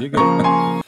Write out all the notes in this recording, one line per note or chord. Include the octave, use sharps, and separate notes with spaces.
C#3 F3 A#3 A#5 C#6
G#5 C6